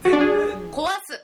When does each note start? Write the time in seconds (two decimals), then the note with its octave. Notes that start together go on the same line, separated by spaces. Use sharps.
0.05 F#4
0.13 D4
0.21 G#4